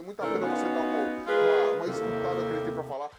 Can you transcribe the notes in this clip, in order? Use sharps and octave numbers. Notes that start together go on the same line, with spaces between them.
C3 E3 A3 D4 A4 A#4
B3 C#4 D#4 F4 F#4
G#3 F4 G#4 A#4 B4
D#2 C3 A#3 E4 G4 A4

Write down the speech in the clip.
muito a pena você dar uma, uma, uma escutada que ele tem pra falar.